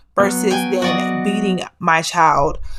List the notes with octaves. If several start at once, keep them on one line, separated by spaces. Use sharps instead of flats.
F#3 B3
G5 G#5
F#4 D5 D#5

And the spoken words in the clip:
versus then beating my child.